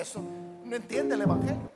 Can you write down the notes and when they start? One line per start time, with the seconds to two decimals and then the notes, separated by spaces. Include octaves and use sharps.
0.17 F3
0.93 C#4 F4 G#4
1.25 A1 F2 C3 C4